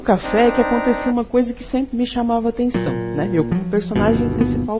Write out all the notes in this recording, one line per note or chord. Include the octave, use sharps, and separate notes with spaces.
C4 D4 D#4 D5 A#5
A#2 F#3 A#3
F3 F#3
G1 D#2 B2
B3